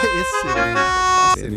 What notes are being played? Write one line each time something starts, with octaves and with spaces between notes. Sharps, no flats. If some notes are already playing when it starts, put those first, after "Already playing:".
Already playing: C5
G#4 C5
F#4
A#3 C#4 F4
C#4 F#4